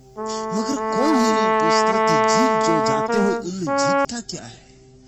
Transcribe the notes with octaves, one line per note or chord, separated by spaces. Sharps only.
A3
A3
A3
A#3
C#4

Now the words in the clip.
मगर कोई ये नहीं पूछता कि जीत जो जाते हैं, उनमें जीतता क्या है?